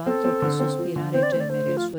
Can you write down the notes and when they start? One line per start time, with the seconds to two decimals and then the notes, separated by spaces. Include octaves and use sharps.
0.06 C4 A4
0.24 C4
0.42 D3
0.60 C4
0.79 F3
0.96 D3
1.13 C4 C5
1.23 D5
1.32 A3 C5
1.40 D5
1.49 A3 C5
1.67 F3
1.77 F4